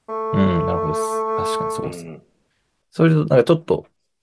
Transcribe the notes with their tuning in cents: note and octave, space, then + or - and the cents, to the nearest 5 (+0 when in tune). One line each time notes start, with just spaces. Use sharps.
A3 +5